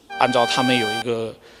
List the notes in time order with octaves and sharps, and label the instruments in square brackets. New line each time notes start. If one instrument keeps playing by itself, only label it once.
[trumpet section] G3 A#3 G4 G5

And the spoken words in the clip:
按照他们有一个